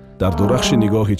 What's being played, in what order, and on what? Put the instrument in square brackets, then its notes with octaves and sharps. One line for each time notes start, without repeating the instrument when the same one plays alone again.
[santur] A#3
A3
[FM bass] G3 [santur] G#3
[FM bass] F#3
G3